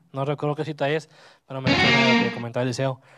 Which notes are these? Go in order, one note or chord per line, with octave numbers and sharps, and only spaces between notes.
C#4
F4
F#4
A#3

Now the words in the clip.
No recuerdo qué cita es, pero menciona lo que comentaba Eliseo,